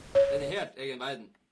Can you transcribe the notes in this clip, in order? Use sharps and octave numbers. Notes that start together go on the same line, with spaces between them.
C#5